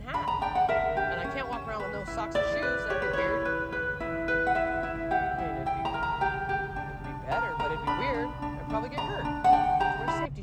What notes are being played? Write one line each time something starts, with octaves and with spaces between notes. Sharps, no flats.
D4 B5
A#5
D4 G5
F#5
A#4 E5
G4
C#4
C#4
B4
E4
E4 D5
B4
G4 C#5
B4
E4 C#5
B4
B4
E4
B4
F#5
E4 E5
E4
G4 F#5
E4
E4 G5
A#5
A#4
A#5
G4 G5
G4
D4
D4
A#4 A#5
A#4 A#5
D4 B5
D4
D4
D4
D4 A#5
D4
F#5
D4 G5
G4 A#5
E4 B5